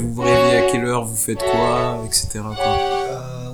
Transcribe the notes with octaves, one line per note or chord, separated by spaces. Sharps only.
C#4 F#4 C#5
F#4 A4 C#5 E5
G4 C#5 F#5